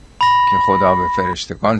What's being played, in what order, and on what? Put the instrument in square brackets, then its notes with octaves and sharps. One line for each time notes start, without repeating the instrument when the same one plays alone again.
[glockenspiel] B5 A#6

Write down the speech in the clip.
که خدا به فرشتگان